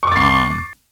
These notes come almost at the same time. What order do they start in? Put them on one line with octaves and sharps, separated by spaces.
C#6 D6 A6 C7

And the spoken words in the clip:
Um